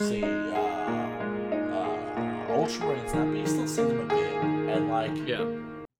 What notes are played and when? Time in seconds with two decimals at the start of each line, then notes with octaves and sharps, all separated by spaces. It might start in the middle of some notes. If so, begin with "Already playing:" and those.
Already playing: G#3
0.23 D#4
0.55 G#4
0.87 A#2
1.20 G#3
1.52 D#4
1.84 G#4
2.16 A#2
2.49 A#3
2.81 G#4
3.13 D#3
3.45 D#3
3.78 A#3
4.10 G#4
4.42 D#3
4.74 D#3
5.07 D#3
5.39 A#3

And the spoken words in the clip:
see uh, uh, Ultramarines and that, but you still see them a bit. And like Yeah.